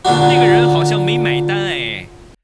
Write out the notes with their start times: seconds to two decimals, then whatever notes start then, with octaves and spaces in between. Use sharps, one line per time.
0.05 A#2 D3 C#4 D4 F#4